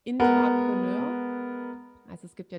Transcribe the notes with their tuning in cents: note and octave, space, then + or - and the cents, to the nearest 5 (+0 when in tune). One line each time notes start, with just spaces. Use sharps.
G#3 +0 B3 +0 A#4 +0